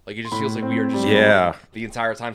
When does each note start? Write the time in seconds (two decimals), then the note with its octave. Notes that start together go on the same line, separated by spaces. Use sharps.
0.25 C6
0.32 A2 B5
0.62 C4
0.94 G3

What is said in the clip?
Like it just feels like we are just yeah the entire time.